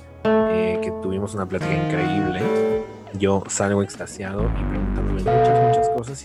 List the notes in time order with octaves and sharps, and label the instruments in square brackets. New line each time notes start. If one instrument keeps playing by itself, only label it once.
[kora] A3
[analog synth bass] D#3 [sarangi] F3
[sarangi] F#4
[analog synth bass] A2 [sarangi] G3 [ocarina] A4
[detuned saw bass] A1
G1
[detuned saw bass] B2 [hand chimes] A4 F5